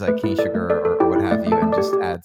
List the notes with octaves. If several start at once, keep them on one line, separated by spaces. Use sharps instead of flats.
A3 B4
E4
A4 D5
A3
A4 D5
A4
E4 G4 G5
E4
A3 D5
A3
A4 A5
A3
D5 D6
G4
G4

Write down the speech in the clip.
like cane sugar or, or what have you, and just add